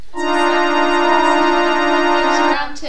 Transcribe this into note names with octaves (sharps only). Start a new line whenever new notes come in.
D4 D#4 F4 A#5